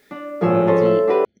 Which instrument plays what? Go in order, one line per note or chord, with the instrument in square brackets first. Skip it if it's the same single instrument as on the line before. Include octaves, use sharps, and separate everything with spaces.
[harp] D4
G#1 F3 G#4 C#5 E6
C#4 A4 C5 C#5 D#5 A5
C5 E5
D4 F#4 G4 B4 G5